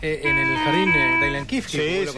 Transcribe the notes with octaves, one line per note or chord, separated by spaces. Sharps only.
E4
D#4
E4